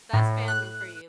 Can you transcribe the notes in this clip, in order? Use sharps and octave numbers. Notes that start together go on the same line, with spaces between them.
A2
F#6